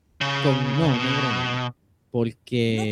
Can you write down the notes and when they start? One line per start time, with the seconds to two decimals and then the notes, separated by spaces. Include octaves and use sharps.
0.21 C#3
0.94 B2